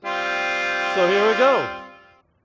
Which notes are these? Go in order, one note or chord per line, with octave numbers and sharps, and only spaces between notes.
G3 C4 F4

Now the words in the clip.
So here we go.